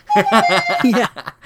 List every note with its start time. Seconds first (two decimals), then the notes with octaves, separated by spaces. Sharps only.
0.10 G#5
0.26 G5
0.42 F5